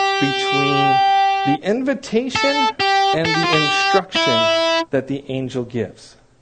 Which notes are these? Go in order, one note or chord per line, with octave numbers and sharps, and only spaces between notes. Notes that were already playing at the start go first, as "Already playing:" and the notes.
Already playing: G4
A4
G4
A4
G4
F4
G4
E4